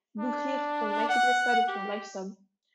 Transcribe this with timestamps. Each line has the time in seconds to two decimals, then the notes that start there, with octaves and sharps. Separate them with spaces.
0.19 D4
1.09 F#5
1.68 G4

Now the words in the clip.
d'ouvrir ton MyFitnessPal ou ton LiveSum,